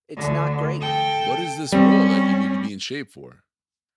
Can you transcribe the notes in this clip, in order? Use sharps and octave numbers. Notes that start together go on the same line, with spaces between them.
D2 D3
A4 G5
G3 C4 C#4